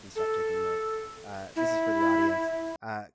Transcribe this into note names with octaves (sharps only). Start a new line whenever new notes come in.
A4
E4